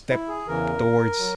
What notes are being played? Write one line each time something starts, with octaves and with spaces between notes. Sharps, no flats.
E4
G#4
E2 C#3 E3 A#4
F#3